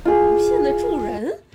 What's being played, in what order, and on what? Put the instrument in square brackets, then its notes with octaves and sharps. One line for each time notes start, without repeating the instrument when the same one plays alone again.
[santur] F4 G#4